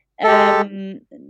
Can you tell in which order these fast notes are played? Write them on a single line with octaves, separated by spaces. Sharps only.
A4 G4 G#3